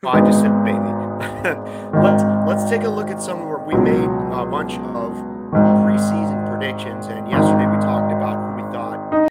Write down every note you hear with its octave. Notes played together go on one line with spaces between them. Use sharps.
G#1 G#2 G#3 B3 D#4
G#1 G#2 D#3
C#2 B2 F#3
G#1 G#2 D#3
G#1 G#2 D#3
D#4